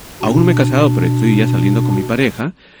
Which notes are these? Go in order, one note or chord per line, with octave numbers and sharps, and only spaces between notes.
B2 D4